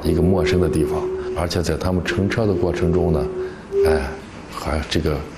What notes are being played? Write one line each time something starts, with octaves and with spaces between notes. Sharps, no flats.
F#4
F4
F4
F#4
G4